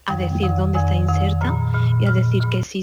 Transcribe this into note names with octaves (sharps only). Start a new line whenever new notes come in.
F2 D#3 G5
F2 D#3
F2 D#3 G#5
F2 D#3
A#2 F3 A#5
A#2 F3
A#2 F3 F6
A#2 F3